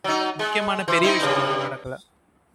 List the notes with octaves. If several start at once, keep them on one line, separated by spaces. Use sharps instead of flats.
F#3 D#4
G#3
E3 C5
C4 D#4 E4
G2 C3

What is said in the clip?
முக்கியமான பெரிய விஷயங்கள் எதுவும் நடக்கல.